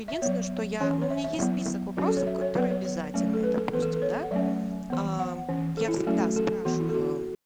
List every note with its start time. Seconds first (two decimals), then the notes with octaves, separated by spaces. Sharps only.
0.08 E5
0.22 F#3 B3 C#5
0.80 E3 C#4 C#5
1.01 C#5
1.10 E5
1.24 E5
1.39 F#3 B3 E4
1.97 F#3 C#4 F#4
2.07 A4
2.17 C#5
2.27 E5
2.41 C#5
2.56 F#3 B3 B4
2.70 C#5
2.85 C#5
3.14 F#3 A3 C#4
3.33 A4
3.44 B4
3.58 A4
3.73 E3 B3 B4
3.82 A4
3.93 B4
4.02 C#5
4.23 F#5
4.31 F#3 A3 C#4 E5
4.90 E3 B3
5.19 F#5
5.49 E3 C#4
5.77 A4
5.88 E4
5.97 F#4
6.07 F#3 A3 C#4 A4
6.36 A4
6.65 E3 B3 F#4
6.80 E4
6.89 A4
6.95 F#4